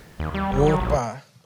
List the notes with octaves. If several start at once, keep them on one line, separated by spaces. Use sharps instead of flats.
D#2
G3
F#1
F#3
A#1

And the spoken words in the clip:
Opa!